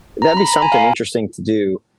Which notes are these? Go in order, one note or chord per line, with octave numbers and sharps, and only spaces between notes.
A#5
B5
A#5
G#5
F5